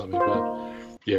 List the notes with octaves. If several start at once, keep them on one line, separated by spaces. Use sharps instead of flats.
F4
C5
D#4
A#3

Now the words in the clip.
Army, but yeah,